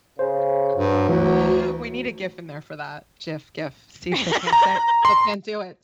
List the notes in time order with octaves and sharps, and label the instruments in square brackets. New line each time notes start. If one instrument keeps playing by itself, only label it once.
[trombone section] C#3 [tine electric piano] C5
[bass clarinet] G2 [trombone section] F#3
[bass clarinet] D2 [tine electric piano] E3 F#4
[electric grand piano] A#5
C6